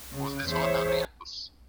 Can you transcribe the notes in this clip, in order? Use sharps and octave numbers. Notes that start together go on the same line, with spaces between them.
C#3
E2 G#4 C5 C#5 E5